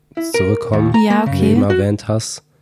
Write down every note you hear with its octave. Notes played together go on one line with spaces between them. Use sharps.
E4
A#4
D#2
A#5
A#3
C#3
F#4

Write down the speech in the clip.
zurückkommen, Ja, den du okay. eben erwähnt hast.